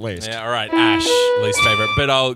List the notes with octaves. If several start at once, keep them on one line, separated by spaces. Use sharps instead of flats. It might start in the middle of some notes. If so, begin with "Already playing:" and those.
E4
B4
D6